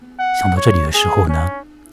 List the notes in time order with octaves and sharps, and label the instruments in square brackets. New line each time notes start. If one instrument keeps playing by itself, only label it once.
[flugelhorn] F#5
C#5
G#4
C#4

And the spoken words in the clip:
想到这里的时候呢？